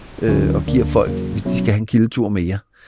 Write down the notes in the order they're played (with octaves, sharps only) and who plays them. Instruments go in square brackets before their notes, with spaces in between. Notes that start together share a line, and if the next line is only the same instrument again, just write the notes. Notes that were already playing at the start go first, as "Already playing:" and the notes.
[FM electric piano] D2 D3 F#3 C#4 E4
D2 D3 A#3 D4
E2 C#3 F#3 A#3
B2 F#3 C#4 E4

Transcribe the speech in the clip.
Øh, og giver folk, de skal have en kildetur mere.